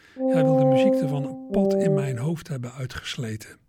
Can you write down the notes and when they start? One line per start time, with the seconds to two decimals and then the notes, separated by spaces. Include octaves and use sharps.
0.19 C4
1.52 G3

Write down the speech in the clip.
ja, wil de muziek ervan een pad in mijn hoofd hebben uitgesleten.